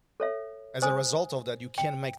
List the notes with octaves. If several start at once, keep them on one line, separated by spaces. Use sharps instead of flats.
A4 C#5 E5
C5 G#5 D#6
G5